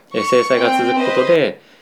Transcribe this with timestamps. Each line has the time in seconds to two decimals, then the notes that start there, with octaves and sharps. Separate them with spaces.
0.14 C#6
0.56 C4 G5
0.96 B4 C5 D#5